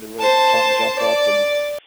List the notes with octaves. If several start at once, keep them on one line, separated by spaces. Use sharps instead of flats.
C5 A5
D5